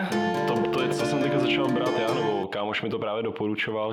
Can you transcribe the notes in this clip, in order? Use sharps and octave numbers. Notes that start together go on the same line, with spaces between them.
D2 F4 A4
D3 G3
D2
D3 G3
D2 D4 F4
D3 G3
D2
D3 F3
D2 F4 A4
D3 F3 F4 A4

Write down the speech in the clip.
Hmm. To, to je, co jsem teďka začal brát já, nebo kámoš mi to právě doporučoval,